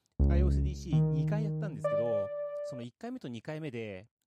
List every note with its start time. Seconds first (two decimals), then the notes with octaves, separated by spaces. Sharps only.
0.20 C#2
0.92 D#3
1.84 D5